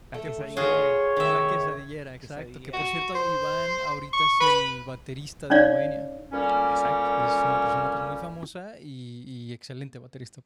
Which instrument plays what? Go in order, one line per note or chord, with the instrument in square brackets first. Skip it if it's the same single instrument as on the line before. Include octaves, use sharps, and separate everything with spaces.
[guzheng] A3
[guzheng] F4 F#4 G#4 [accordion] C#5
[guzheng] D#3 E5
[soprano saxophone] F#4
C5
C#6
[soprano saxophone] B4 [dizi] B5
[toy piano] C#4 D#4 C#5 D5 F5
[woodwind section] D2 A#2 G3 A#3 C#4